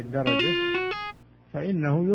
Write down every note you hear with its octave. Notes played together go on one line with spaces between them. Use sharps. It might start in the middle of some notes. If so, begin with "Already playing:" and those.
C#4
F4
F#4
G#4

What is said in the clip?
الدرجة فإنه